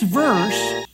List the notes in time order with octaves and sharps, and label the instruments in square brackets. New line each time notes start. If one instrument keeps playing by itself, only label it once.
[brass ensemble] F2 A2 C#3 [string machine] G#5 A#5
[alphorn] A#2 [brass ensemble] A3 G4 [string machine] A#6